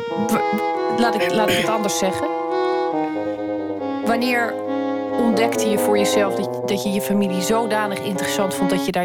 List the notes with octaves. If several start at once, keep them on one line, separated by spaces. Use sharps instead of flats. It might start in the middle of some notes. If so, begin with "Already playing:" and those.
Already playing: A#4
E3
G#4
F#4
F3 F#4
E3 F4
F4
F#4
D#3 D#4
G#2
G#2
G#2 D#4
G#2
G2
G2
G#2 C#4
G#2
G#2
C4
C#4
G#2 C#4
A#2
A2 B3
G#2
G#2 C4
G#2
A#2
B2
B2
C3
D4
C#3 D4
C#3 C#4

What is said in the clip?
Laat ik, laat ik het anders zeggen. Wanneer ontdekte je voor jezelf dat, dat je je familie zodanig interessant vond dat je daar